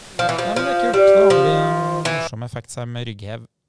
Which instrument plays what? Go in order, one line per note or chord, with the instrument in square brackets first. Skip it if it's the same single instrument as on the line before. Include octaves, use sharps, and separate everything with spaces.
[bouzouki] F3
E3
F3
F3
G3
F3
E3